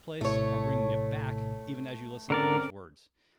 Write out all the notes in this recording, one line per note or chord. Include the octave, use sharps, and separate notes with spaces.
A#1 A2 C3 A3 C#5
D3 C4 C#4 A#4 D5